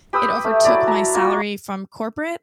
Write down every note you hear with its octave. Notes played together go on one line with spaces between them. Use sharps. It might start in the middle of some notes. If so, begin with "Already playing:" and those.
G4 B4 D#6 E6
A3
F#3 E4 D5
A5 A#5
A#3 F4 F#4